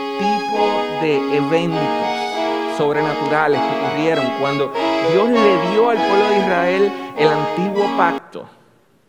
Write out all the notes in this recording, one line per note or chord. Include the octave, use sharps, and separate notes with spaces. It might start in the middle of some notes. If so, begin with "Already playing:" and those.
Already playing: C#4 G#4
G#5
B3 D#4 G#4
C#4 G#4
A#3 D#4 G#4 F#5
F#5
A#3 E4 G#4
A#3 D#4 G#4
A#3 C#4 E4 G#4 F#5
F#5
C#4 G#4 E5
C#5
C#4 E4 G#4 A#4
B4
A#3 C#4 E4 C#5
E5
B3 E4 G#4 G#5
C#4 F#4
A#3 D#4 G#4
A#3 C#4 G#4 B5